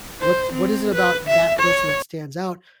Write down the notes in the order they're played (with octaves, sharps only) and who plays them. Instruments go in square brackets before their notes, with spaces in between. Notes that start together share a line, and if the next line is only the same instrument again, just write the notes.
[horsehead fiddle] C5
C4
B4
E5
C#5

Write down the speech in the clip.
what's what is it about that person that stands out?